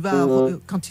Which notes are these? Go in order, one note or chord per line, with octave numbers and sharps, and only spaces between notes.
C#3
C3